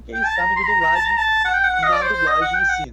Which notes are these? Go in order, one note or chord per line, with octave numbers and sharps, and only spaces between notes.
G5
A5
A#5
C6
A#5
A#5
A5
A#5
A5
F#5
G5
F#5
F#5
D#5
D5
C5
C5
D#5
F#5
G5
F#5